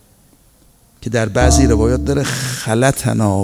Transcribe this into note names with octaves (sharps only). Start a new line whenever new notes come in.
D2 D4 E5 F5